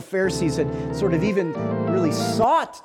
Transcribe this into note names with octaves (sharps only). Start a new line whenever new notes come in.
D2 C3 E3 A4
A#4
C5
A#4
C5
A#4
A2 E3 G3 A#3 D5
C5
E5
D5
F5